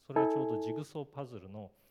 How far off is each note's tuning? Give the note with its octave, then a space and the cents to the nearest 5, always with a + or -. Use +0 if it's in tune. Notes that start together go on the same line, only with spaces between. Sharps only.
E4 -45 A4 +0 G#5 +0